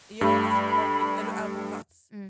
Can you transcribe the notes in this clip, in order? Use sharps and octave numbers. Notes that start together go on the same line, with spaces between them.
G2 G3 A3 B5